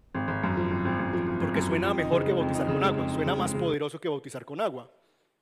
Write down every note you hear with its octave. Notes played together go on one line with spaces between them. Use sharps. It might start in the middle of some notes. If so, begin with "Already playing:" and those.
G#1
G#1
F#2
F3
G#1
G#1
F#2
F3
G#1
G#1
F#2
F3
F2
D#4
C#3
G#3
F2
D#4
C#3
G#3
F2
D#4
C#3
G#3
C#3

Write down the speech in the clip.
Porque suena mejor que bautizar con agua, suena más poderoso que bautizar con agua.